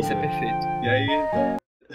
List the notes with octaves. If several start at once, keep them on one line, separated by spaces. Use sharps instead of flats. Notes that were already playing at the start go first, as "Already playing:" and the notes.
D3 F3 G5
A2
D#5 A#5
F#3 A#3 C#4 G#5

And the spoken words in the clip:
Isso é perfeito. E aí